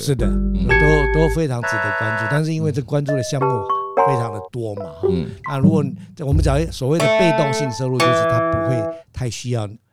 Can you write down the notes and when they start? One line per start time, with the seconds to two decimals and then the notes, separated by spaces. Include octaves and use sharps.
0.19 G1 G3
0.69 G#1 G4 A5 G#6 C#7
1.63 B4 C#5 E5 A5 A#5
3.09 D#5
3.41 G4 B4 A5
3.70 C#6
3.97 A#4 C#5 F#5 G#5 A#5 C6
4.77 B4 E5
5.03 F#4 G4
5.44 A#5 C6 B6
5.63 A2 C#3 E3 F#3 G3
6.32 A#1 F2
7.00 A3
8.00 E3